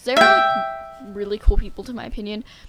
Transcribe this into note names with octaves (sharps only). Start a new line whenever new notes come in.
E5 G5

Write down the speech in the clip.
They're like really cool people, to my opinion.